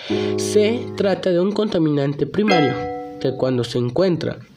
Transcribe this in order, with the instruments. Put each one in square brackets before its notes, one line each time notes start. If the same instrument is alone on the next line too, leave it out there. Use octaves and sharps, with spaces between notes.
[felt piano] G#2 F#4
[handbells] D4 B4 F#5